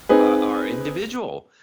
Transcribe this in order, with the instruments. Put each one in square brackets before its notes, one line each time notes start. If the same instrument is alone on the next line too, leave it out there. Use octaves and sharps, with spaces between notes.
[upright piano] C4 D#4 G#4 B4